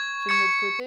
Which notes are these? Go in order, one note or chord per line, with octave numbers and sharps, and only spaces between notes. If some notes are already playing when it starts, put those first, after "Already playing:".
Already playing: C#6 G#6
C#6 G#6 C#7